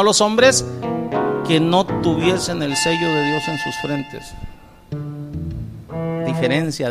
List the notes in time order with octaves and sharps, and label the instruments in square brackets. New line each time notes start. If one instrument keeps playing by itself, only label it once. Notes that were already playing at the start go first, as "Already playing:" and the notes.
[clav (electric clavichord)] F#2 B2
E3 A#3
C#3 G#3 B3 D#4 F4 F#4
A#1 G2 E3 A4 A#5
D#2 A#2 B3 F#4 A#4
[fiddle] F5 A5
[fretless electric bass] D3
E2
A1
[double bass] E3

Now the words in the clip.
a los hombres que no tuviesen el sello de Dios en sus frentes. Diferencia